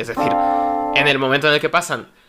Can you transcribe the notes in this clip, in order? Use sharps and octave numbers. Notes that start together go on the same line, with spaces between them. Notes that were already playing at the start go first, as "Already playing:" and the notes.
C4 D4 A4 F5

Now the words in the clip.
Es decir, en el momento en el que pasan